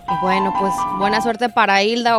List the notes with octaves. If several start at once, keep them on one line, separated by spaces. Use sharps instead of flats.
G5 B5
B5
A5 C6
G5 B5
B5 D6
G5 B5